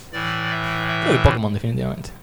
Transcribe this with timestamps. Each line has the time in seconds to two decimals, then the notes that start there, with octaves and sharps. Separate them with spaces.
0.12 A2 E3 D5
0.50 E5
0.87 E5